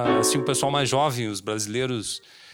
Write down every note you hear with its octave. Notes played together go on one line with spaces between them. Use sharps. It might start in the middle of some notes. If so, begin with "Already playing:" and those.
C4 D#4 F#4 A4 C#5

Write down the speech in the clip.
assim um pessoal mais jovem, os brasileiros